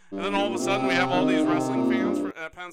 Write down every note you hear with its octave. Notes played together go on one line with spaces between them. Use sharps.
G2
A#2
A#2
C3
C3
D#3
C3
A#2
G2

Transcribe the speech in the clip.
and then all of a sudden we have all these wrestling fans for at Penn